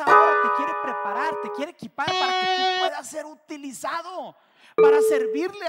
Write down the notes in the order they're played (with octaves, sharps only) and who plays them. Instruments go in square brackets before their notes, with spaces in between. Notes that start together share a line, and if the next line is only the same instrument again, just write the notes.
[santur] G#4 B4 D5 A#5
[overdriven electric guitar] F#4
[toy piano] A4